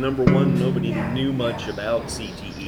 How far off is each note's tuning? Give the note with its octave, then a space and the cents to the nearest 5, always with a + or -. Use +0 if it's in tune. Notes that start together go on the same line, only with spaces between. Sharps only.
D3 -40 F#3 -30